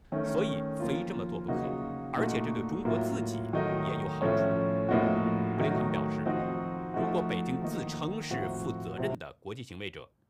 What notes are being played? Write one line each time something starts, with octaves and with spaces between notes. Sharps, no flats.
D#3 A3 C#4
F3 A#3 F4
C#3 F#3 A#3 D#4 F#4
A#2 A3 D#4 F#4
A2 F#3 A#3 F4
D#3 F#3 A3 D#4 F#4
A2 F3 A3 C#4
A2 F3 A#3 D#4 F#4
D#3 F#3 A3 D#4 F#4
F3 C4 D#4 F#4
F3 A3 D#4 F#4
D#3 A#3 D#4
A2 F3 C4 F#4
C3 F3 C4